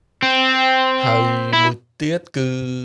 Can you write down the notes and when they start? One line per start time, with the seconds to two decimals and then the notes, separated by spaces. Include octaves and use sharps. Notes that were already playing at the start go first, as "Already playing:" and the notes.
0.23 C4
1.53 E4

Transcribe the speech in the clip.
ហើយមួយទៀតគឺ